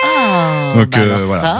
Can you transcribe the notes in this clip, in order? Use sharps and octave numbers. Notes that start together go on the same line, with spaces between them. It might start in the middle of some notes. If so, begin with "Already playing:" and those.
Already playing: C5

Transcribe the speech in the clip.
Ah, Donc bah euh, voilà, ça.